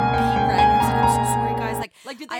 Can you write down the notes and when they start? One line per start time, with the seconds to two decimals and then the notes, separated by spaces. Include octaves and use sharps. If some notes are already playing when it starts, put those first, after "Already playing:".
Already playing: C#2 B2 A#3 G#5
0.14 G5
0.36 C#2 G5
0.58 G#5
0.80 B2 A#3 A#5
1.03 A#5